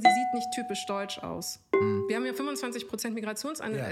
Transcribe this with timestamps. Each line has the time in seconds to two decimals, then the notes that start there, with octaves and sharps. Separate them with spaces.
0.05 F#5
1.74 G4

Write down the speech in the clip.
sie sieht nicht typisch deutsch deutsch aus. Hm. Wir haben ja 25 Prozent Migrationsanteil.